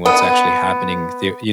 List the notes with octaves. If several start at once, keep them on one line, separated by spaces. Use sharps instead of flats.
B3